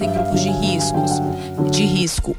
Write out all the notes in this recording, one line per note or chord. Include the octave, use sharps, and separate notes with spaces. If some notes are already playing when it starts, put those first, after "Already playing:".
G2 E5
F5
D3 F#3
G#5
G2
G#5
D3 F#3 G5
F#5
F#2
D3 F#3